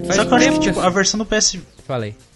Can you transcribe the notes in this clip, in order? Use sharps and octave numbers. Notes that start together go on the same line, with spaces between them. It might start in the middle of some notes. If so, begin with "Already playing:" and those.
Already playing: C#2 C3 F3
D#4